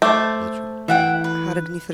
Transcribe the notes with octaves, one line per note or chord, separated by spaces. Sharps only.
A3 C5 A5 D6
E3 E5 F#5 G5
B4